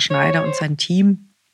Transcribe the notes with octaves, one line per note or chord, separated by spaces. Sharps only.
C#5
C5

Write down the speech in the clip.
Schneider und sein Team